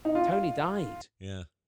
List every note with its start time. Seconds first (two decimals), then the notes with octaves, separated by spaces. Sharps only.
0.05 D#4
0.15 F4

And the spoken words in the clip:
Tony died, yeah